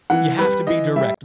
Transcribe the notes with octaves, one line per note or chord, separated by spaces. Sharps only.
E3 F#5
G3 B4
E3 D#5
G3 E5